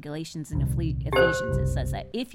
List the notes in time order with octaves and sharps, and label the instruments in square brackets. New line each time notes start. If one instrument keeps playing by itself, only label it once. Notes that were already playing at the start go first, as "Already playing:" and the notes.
[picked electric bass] D#1 C2
[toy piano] G4 C5
[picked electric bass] F#1 C2